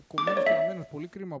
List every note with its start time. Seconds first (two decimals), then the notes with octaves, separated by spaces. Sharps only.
0.18 D6
0.27 D5
0.37 C#5
0.46 E5